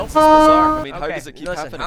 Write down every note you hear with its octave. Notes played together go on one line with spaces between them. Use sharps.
D#4